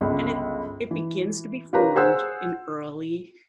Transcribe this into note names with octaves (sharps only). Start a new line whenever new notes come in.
G1 C#2
E3
F4 G4 A#4 B4 C#5 A#5
G#4 C5 F#5 E6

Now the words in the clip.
and it, it begins to be formed in early